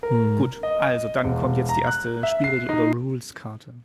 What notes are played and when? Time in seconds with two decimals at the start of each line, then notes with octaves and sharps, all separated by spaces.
0.03 A#4
0.63 D#5
1.24 E1
1.69 A#5
1.87 F#6
2.23 E5
2.44 C7
2.69 D#4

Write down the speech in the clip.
Hm. Gut, also dann kommt jetzt die erste Spielregel- oder Rules-Karte.